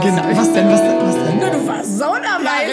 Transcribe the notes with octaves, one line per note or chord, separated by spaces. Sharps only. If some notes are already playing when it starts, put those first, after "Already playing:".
Already playing: F#3
D4
E4
E4
A3
F#3
B3
B3
C3
E3
D3